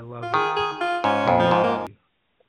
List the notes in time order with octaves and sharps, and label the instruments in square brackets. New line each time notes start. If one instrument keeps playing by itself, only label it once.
[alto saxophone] F4
[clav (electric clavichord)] D#3 [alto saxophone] G#4
[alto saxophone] G#4
F4
[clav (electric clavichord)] G#2 [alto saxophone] C#4
[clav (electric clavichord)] F2
[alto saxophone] F3
[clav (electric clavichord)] G#2
[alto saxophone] A#3